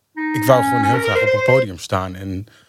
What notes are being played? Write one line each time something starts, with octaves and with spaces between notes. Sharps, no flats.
D#4
C#4
C#4
A#4
A#4
C5
C5
C5
C5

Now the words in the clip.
Ik wou gewoon heel graag op een podium staan en